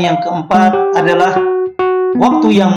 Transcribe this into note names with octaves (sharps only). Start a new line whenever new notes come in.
F5
G#3
G4
F#4
F#4
B3
D#4
G3